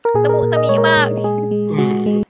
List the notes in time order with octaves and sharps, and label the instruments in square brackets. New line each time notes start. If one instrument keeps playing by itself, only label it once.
[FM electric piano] A#4
A#2 G#4
A#4
A#2
D#5
G#3 C#5
A#4
C#5
A#2
G#3 G#4
G#3
G#3 F#4
G#3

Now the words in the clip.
ตะมุตะมิมากอืม